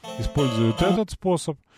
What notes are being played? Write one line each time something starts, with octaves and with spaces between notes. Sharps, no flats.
A3 C4
D4 E4 C5 C#5 D#5
F3 F#3 A3 D#4 F4 A4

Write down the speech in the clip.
используют этот способ,